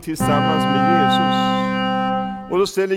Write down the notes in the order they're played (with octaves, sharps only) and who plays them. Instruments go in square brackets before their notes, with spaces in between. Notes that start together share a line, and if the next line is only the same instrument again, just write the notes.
[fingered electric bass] B2 G3 [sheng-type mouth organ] C4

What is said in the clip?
tillsammans med Jesus. Och då ställer